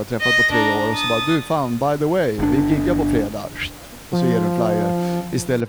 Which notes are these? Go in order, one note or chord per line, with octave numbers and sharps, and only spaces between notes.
D#5 A#6
D4 A#5
D#6 A6
G1 D4
F3